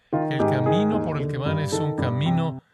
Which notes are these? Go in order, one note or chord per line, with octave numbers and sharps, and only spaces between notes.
D#3 F4
G#2 G4
D#3 G#4
D#2
D3
G2
D#3 A4
G2
C3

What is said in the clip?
que el camino por el que van es un camino